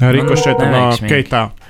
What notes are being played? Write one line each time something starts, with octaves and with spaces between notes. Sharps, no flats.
A#4
B4
A#4
F#5
A#5